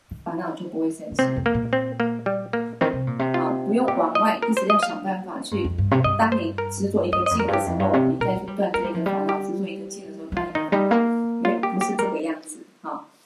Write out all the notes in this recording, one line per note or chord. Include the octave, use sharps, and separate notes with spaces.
D#3
D#3
C3 C4
F2
A#3
A#2
C4
A#3
G3
A#3
D#3 C4
C3
A#2
C3
F4
A#2 G4
D#5
A#4
C5
D#5
F5
G2
F2
G2
C3
G2 D#5
C5
A#4
G2 D#5
F2 D#5
A#4
G2
G4
F2
G2
C3
D#3
A#2 A#4
A#3
G3
A#3 A#4
G3
F3
G3
G4
G3
F3 F4
D#3 D#4
G3 D#4
A#3
F4
G4
G4
G3 A#4